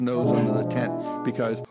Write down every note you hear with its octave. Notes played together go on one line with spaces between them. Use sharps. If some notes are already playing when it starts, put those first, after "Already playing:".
E3
B2 D3 G#3 D4 F4
C3
F3
D3
E3
D4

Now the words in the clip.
nose under the tent because